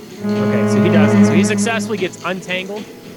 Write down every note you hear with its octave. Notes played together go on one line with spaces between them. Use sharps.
A2 G#3